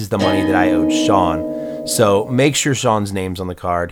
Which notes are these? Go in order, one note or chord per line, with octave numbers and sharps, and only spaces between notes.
D#2 D3 B3 D#4 D#5 G#5